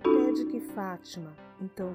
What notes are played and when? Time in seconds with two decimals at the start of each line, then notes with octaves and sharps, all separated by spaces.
0.05 C#4 D#4 F4 F#4 A4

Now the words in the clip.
pede que Fátima, então